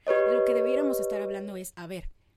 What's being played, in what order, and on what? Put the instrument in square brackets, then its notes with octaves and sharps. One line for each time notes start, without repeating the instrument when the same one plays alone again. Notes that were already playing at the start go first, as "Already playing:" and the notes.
[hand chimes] G4 B4 C#5 D#5